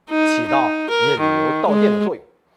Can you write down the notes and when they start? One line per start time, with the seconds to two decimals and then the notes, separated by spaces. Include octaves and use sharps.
0.11 D#4
0.48 D#4
0.90 A#4
1.20 D#3
1.67 G#3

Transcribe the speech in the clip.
起到引流到店的作用。